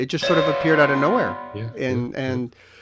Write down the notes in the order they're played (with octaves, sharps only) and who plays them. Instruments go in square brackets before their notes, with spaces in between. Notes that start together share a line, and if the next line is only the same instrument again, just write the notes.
[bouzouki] G3 E4 [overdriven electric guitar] B3 F4 [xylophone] C#5 E7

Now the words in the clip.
It just sort of appeared out of nowhere. Yeah. And yeah, and